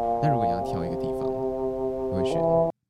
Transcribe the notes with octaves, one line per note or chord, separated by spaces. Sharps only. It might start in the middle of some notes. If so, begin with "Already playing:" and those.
Already playing: A#2
C3
E3